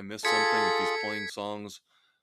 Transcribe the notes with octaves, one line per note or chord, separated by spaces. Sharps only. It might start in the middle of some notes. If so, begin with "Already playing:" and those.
F4 G#4 A4 G#6 B6 C#7